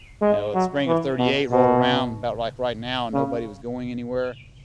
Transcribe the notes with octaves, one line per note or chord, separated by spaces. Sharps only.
G#3
F#3
E3
B2
B2
C#3